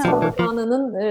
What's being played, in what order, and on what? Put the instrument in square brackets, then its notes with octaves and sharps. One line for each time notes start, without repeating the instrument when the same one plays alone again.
[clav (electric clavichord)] B2 F#3 A3 D4 [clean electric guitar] F3
[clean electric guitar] E3
F3